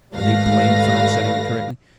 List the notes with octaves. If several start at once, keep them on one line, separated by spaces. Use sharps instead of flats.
G#1 G3 A3 B4 F5 A#6